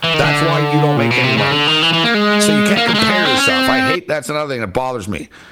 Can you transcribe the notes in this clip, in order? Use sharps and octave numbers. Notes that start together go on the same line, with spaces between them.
E3
D#3
D3
A#2
B2
C3
C#3
D3
D#3
E3
E3
A#3
G#3
A#3
A#3
G#3
A3
G#3
C4
C#4
C4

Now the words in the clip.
That's why you don't make any money. So you can't compare yourself. I hate that's another thing that bothers me.